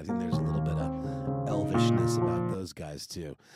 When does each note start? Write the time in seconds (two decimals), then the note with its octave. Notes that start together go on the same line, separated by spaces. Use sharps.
0.09 A#3
0.32 D#2
0.56 D#2
0.80 C4
1.04 C#3
1.27 C#3
1.51 D#4
1.74 A#2
1.97 A#2
2.22 F3